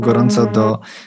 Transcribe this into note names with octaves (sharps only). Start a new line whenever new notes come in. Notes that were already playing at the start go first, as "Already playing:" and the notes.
G#3
G#3